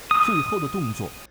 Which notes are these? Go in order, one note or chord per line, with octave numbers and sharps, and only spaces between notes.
D#6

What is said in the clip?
最后的动作